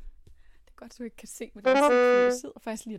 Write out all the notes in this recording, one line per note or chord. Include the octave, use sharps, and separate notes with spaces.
C4
C#4
D4
B3